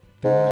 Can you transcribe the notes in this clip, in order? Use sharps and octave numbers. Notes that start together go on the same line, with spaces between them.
G#2